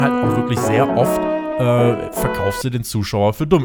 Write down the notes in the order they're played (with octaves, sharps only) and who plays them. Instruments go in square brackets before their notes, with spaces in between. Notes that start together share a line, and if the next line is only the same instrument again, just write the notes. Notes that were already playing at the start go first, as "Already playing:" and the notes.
Already playing: [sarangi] B3
[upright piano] B2 D#3
B2
[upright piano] A2 C#3 [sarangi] C#4
[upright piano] G#3 B3
F#3 A3
[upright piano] F#3 A3 [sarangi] D#4
[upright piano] G#3 B3 [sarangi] E4
[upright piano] F#3 A3 [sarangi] B4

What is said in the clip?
halt auch wirklich sehr oft äh, verkaufst du den Zuschauer für dumm.